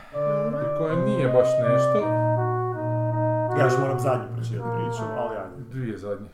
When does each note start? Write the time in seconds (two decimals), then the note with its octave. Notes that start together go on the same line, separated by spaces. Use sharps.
0.14 D3 D5
0.52 D5
0.89 C3 C5
1.26 D#5
1.63 C3 D5
2.00 A#2 D#4
2.38 F#4
2.74 A#2 D#4
3.12 D#4
3.49 F#4
3.86 A#2 F#4
4.23 A#2
4.60 A#2 A#3
4.97 A2 A3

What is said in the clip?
Dobro. i koja nije baš nešto. ja još E, moram zadnju pročitati priču, ali ajde, Dvije zadnje.